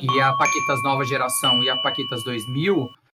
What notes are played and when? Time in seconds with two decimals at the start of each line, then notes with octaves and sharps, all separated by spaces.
0.09 C#6
0.45 D7
1.44 F#7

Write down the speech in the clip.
E a Paquitas nova geração e a Paquitas 2000,